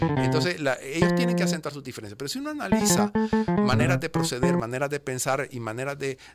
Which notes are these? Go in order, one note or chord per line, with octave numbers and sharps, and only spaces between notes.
E3
D3
C3
F3
A3
G#3
F3
G#3
A3
A3
F3
G#3
A2
B2
C3
E3
F3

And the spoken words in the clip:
Entonces, ellos tienen que acentuar sus diferencias. Pero si uno analiza maneras de proceder, maneras de pensar y maneras de,